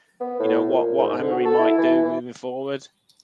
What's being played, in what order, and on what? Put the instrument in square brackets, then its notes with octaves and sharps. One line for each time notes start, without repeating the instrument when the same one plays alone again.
[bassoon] B3
A2
A#2
G#2
D3
F#4
A4
E4
E3
E3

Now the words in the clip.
you know what what Emery might do moving forward,